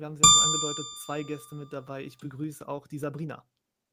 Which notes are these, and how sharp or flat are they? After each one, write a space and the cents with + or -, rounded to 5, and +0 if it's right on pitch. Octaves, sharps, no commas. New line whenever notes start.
D6 +20